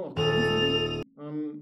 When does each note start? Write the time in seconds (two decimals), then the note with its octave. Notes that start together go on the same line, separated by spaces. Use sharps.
0.16 D#1 A4 D#6 F7